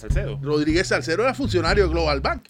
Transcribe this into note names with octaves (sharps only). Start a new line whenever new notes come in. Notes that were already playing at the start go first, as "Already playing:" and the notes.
C#3
B2
G#2
C2 D3